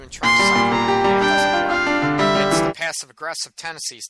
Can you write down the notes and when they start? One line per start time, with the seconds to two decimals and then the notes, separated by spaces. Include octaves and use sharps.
0.23 A#2 C6
0.39 G3
0.56 A#2
0.72 A#2 A#5
0.88 G4
1.04 G3
1.21 D4 G5
1.37 D4
1.53 F4
1.69 F4 F5
1.87 D4
2.02 D3
2.18 G3 E5
2.35 G3
2.51 E3